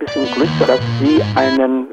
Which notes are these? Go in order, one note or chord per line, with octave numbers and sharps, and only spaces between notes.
D5
B3
D#2
B4
A#2
F4
G#2
E4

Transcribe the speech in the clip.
ein bisschen Glück, dass sie einen